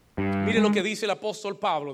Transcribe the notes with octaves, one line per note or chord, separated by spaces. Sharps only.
G2
G#3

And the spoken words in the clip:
Mire lo que dice el apóstol Pablo.